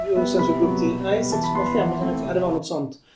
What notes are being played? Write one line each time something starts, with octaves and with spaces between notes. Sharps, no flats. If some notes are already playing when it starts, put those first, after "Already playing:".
Already playing: E5
G3 B3 E5
C3 B5
F#3 B3
B2
G3 B3
E3 A5
B5
B3 C6
B5
E3 F#5
A3 C4
C3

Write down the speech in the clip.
och sen ska gå upp till... Nej, 6,5 och sen... Ja, det var något sånt.